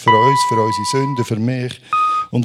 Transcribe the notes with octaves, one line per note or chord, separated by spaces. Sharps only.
B5
D#6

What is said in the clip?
für uns, für unsere Sünden, für mich und